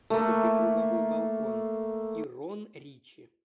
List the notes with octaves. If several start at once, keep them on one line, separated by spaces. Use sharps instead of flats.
A3 A#3